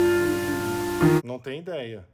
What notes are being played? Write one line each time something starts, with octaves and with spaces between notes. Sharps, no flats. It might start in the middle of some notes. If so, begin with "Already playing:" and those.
Already playing: G2 F4
D#3 F4